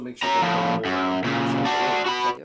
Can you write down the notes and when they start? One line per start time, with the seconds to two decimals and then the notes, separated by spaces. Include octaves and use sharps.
0.23 C#4 A#5
0.42 A2 F3
0.85 F#2
1.24 A#2 C#3
1.65 D4 F#4
2.06 F#4 B5